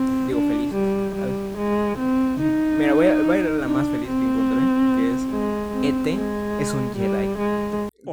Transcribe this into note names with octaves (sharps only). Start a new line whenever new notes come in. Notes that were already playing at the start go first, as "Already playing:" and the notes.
Already playing: C4
D4
G3
G3
G#3
C4
D#4
D4
C4
G#3
C4
G#3
G3
G#3